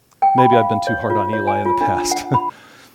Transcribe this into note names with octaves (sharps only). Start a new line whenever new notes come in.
G5
B5
F5
C#5
F4
C#5
G#5
F4
D4
F#5
B5